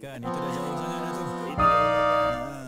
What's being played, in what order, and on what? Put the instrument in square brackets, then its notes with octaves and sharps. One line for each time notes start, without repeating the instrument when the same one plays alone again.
[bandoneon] F3 B3 C4
[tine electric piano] A#1 D#6 [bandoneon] D#4 D5 F5